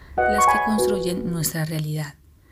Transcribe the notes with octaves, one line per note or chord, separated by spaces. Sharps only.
F#4 B4 D#5 F#5
C#6
G#5 B5
F#4 B4